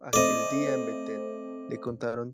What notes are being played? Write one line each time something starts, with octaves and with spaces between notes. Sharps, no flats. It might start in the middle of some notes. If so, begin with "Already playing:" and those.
A3 C4 C5 D5 D#5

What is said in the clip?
aquel día en Betel. Le contaron